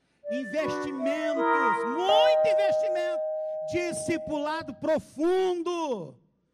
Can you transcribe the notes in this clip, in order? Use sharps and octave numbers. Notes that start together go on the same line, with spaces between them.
D5
D4 F#4 B4 C#6
E5 F#5
E4 A#4 C6 D#6
D#5 G5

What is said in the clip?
investimentos, muito investimento, discipulado profundo.